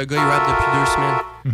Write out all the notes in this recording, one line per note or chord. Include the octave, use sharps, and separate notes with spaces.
F4 F#4 A4 A#4 E5